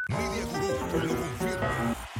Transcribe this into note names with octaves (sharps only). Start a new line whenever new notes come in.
A1
A#3
G4
C5
F2
E3
B2
F#3
C2
A#2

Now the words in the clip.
Media Gurú lo confirma.